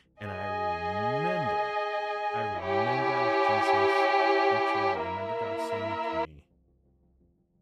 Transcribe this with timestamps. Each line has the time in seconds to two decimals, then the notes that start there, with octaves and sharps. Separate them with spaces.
0.21 G#4 D#5 G#5
2.61 E4 G4 C#5 G#5
5.02 A#3 E4 A#4 E5